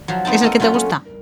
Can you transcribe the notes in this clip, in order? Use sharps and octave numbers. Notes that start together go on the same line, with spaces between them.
F3 F#3
B3 C4 D#4 A5
A4 A#4 D#5
F#3 A3 C#4 F4
C#4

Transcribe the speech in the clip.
¿Es el que te gusta?